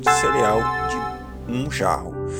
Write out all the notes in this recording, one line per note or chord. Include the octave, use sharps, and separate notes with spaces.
A4 F#5 G#5 C6 E6 A6